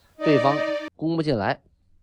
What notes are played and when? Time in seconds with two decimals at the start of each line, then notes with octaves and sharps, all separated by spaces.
0.17 D#4 D5 D#5